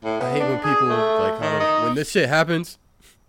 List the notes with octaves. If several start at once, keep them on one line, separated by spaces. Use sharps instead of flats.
A2
B3
D4
G#4
A3
D#3
D#4